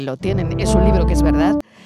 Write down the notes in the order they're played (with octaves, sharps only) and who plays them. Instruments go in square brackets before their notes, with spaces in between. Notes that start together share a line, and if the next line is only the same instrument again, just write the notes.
[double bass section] G1 C2 E3
[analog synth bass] B1 [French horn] A3
[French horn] D4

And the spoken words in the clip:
lo tienen. Es un libro que es verdad,